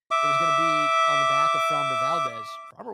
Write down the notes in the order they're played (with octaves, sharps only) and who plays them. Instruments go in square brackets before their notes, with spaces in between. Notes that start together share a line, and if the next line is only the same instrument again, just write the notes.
[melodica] E5 D6